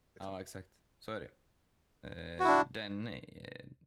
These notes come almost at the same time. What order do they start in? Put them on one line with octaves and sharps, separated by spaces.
F#4 E4 D4